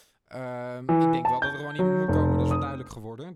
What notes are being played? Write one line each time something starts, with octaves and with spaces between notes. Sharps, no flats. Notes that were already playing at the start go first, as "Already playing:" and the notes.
E3
A5
G6
F#3
F1
D#6